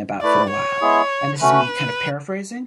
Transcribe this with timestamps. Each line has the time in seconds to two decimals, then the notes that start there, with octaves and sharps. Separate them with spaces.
0.22 A3 E4 B4 D5
0.51 C#5
0.81 G#3 B3 E4 G#4
1.41 A3 C#4 F#4 B4